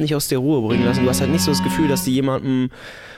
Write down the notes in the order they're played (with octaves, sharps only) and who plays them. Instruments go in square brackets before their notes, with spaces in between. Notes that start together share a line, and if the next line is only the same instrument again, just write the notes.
[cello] F#2 [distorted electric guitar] F#3 [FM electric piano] G3 C4